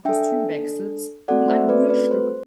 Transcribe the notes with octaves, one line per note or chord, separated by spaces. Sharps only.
D4 A4 E5 G5
A3 C4 F#4 A4 D5 F#5
C5 E5
B4 D5
B4
C5